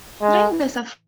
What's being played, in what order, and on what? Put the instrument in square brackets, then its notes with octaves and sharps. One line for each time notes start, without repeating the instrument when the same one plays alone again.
[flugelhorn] G#3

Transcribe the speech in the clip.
veem dessa